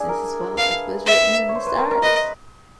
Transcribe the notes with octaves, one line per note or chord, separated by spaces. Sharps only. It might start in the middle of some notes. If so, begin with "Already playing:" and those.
Already playing: D4 E4 G#4
A#4
B4 F5
E5
C#5
C5
B4
A#4
A#4
B4 D#5